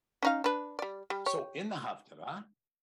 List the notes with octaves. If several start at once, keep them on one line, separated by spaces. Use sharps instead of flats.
C#4 D#4 F5
D4 B4
G3 D5
G3
G4 C#5